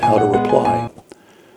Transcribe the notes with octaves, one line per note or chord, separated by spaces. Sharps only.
A#2 G#5
F#5
G#3 B3 F#5
G#5
A#2 G#5